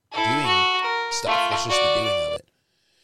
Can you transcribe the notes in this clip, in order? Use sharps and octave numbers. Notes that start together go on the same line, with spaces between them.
E4 A4
F#4
A#4
A3 F4
F#4 D5
D5